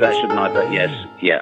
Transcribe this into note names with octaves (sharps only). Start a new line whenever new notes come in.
G#4
A4
A#4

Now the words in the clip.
that, shouldn't I? But yes, yeah.